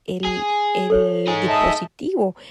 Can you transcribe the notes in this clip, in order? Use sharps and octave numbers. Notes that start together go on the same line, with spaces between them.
G#4
A4 C#5
D#4 G#4
D#5 E5 A5